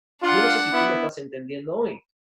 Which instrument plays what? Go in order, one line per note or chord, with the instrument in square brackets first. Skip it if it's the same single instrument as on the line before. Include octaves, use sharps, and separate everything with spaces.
[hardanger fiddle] D4 F#5 [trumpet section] F4
[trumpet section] B3 E4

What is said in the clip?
Yo no sé si tú me estás entendiendo hoy.